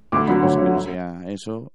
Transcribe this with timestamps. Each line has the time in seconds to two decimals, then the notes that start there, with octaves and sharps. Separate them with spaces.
0.12 D2 D6
0.27 D3 F#3 B5
0.43 D2 C#5
0.58 D3 C#5
0.62 F#3
0.73 E5